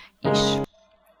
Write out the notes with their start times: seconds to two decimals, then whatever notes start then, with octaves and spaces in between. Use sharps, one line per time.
0.24 C#3 G#3 D#4 A#4